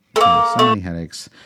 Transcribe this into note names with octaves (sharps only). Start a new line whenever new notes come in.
A3
A#3
A3